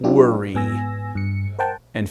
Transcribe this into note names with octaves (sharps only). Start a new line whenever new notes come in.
F#3 D4 E4 F4 G4
G#2 B3 G#5 E6 A#6
G2 C#7
A#4 C5 F#5 G5 A5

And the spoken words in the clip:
worry and